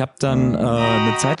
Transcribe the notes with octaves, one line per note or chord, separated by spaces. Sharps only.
D2
F#4 D#5 G5 A#5 B5 D#6